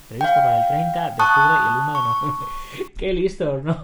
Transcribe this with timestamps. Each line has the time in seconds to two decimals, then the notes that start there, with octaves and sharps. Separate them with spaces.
0.21 F5 G5
1.19 A5 C#6 D#6 F#6
1.95 C#6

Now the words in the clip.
previsto para el 30 de octubre y el 1 de noviembre. ¡Qué listos, ¿no?